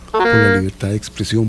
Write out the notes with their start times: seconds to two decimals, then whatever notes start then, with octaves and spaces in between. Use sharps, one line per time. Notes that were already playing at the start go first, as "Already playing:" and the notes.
0.14 A3
0.19 F#3
0.24 A#3